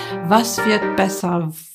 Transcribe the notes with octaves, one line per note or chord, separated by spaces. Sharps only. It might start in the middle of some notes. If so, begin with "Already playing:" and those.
Already playing: A#2 G4 A#4
G3
G3
G3 A#4 D5
G3 D#4 G4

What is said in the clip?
was wird besser,